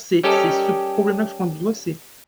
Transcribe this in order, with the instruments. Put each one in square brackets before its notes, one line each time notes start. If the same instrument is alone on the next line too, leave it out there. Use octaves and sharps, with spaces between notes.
[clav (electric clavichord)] G3 C#4 G4 A4 A#4 D#5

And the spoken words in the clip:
C'est ce problème-là que je prends du doigt, c'est